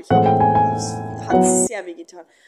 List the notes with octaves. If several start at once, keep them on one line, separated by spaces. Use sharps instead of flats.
A2 E3 G#3 C4 F#5
G5
G#5
G#5
F#3 B3 E4 F#5